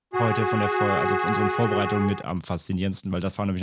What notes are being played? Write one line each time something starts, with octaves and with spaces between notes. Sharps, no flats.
F#4 G#4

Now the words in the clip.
heute von der Vor also von unseren Vorbereitungen mit am faszinierendsten, weil das haben nämlich